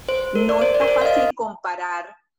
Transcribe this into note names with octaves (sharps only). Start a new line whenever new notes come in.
C5
A#4
D5
C5
D5
A#4
C5
F5
D#5